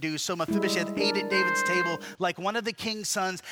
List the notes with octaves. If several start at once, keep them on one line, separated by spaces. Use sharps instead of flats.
G3 G#3 E4
D4 A#4
C5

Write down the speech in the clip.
do. So Mephibosheth ate at David's table like one of the king's sons.